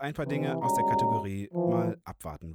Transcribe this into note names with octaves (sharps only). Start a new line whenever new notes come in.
C3 E3
G1 G3 G#3 C#4 F#4 A#5
E3 F3